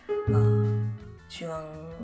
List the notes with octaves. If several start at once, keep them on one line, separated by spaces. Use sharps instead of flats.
G#4
A2 G#3 C#4 G#4